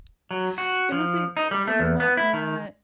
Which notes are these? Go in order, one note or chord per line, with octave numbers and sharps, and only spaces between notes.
F#3
F#4
F3
D#4
G3
A3
E2
B3
E4
D#3